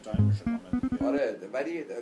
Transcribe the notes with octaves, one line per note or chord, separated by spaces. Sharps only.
G3
G#2 G#3
A#3
B3
C4
B3
C#4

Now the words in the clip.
real-time میشه کامل دیگه. آره ولی